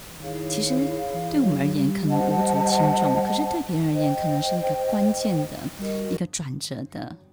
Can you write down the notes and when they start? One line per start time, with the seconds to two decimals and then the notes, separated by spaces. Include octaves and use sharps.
0.20 D#3 E4 G#4 C#5 F5
1.14 E3
1.45 F#3
1.76 G3
2.07 C5 D#5 F#5 A5
3.93 C5 D#5 G5
5.78 G3 F#4 A#4 D#5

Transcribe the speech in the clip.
其实对我们而言可能无足轻重，可是对别人而言，可能是一个关键的一个转折的